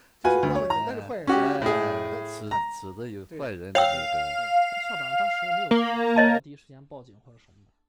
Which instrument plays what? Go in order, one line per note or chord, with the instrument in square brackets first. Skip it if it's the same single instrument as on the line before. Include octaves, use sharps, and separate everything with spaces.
[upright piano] F4 F#4 B4 G#5
D2
C#5
A#5
[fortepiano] C#4 F#4 G4
A2 G#4
A#5
[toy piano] C#5 G5 E6 [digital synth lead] F5
[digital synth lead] A#3
[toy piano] C#5 D#5 A5